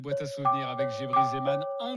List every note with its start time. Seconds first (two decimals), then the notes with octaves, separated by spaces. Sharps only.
0.11 C#5
0.45 G5 D6
0.79 C#5
1.13 G5 D6
1.47 C#5